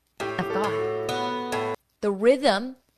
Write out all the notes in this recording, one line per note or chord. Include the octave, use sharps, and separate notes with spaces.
A2 G4
G4
A4
A2
F#4
B3
A2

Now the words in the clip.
of God. The rhythm